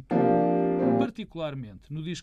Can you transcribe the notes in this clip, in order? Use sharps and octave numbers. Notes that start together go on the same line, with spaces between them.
C3 F3 A#3 D4
A#2 G3 C4